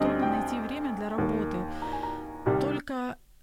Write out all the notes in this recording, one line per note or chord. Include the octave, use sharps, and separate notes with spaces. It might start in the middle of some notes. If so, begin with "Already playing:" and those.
Already playing: D2 D3 G3 C4 D#5
G5
D#2 D#3 A#3
A#5
G#5
A#5
C2 C3 D#3 G3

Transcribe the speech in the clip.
трудно найти время для работы. Только